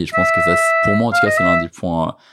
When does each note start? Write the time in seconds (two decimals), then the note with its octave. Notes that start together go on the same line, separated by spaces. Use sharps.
0.14 E5
1.13 F5
1.26 D#5
1.37 E5